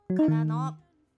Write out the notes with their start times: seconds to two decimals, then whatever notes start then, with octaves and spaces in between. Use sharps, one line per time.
0.10 F#3
0.19 D#4
0.28 D#3